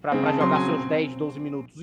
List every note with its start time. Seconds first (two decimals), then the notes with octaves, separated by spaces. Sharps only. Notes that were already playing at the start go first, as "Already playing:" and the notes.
0.12 C#3 G#3 C4
0.26 A5
0.40 C#3 F#3 C4 C6
0.55 G#5
0.68 C4